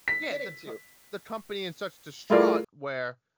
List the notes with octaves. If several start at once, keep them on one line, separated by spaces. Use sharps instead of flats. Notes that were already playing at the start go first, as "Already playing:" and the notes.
B6
A3 E4 F4 G#4 A#4 D5